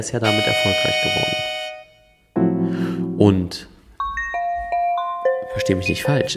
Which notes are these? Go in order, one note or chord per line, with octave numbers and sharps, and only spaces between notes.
D#5 F#5
A2 F3 F#3 C4 E4 F#4
C#6
A#6
F5
F5
C6
C5
D#7
C5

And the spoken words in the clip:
ist ja damit erfolgreich geworden. Und verstehe mich nicht falsch,